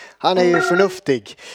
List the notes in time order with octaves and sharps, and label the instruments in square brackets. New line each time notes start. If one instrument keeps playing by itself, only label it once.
[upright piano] B3
[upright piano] F#4 A#6 [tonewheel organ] F5 F6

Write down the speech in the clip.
Han är ju förnuftig